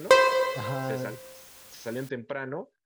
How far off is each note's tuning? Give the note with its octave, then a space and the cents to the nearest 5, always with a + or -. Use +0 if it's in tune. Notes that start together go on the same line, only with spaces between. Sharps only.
C5 +0 B5 +15